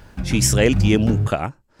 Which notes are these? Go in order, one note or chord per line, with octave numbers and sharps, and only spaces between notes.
F1 F3
C2 B2
F1
G1 F3
C#2
G#2 D3